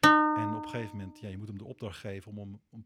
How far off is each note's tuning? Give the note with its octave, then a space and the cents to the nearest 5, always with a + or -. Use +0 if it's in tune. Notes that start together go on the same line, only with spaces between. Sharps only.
D#4 -35